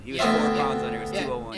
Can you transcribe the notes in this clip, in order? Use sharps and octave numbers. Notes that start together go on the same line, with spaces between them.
D2 B3 C4 F4 E5